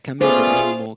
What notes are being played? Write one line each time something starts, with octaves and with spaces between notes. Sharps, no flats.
A3 B3 C#4 F4 G#4 C5 D5